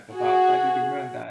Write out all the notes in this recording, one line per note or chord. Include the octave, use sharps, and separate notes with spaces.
F#4 G#4